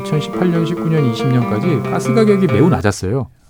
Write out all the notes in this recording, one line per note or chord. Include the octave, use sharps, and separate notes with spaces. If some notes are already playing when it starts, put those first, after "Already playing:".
Already playing: G3
A#3
A2
A2
A2
A#3
A#3
G3
C3
C3
C3
C3
C3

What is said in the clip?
2018년, 19년, 20년까지 가스 가격이 매우 낮았어요.